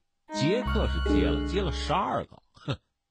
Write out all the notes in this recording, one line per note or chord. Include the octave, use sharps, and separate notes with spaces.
G#3 D#4
C2 C#6 F6 F#6
D3 G#3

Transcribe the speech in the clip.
捷克是接了，接了十二个，哼。